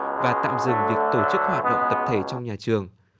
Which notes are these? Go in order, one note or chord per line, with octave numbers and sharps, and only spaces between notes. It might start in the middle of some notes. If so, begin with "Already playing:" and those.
Already playing: C#2 B2
G#3
D2 D3 F#3 A3
F#3 A3
C#2 B2 G#3 B3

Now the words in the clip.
và tạm dừng việc tổ chức hoạt động tập thể trong nhà trường.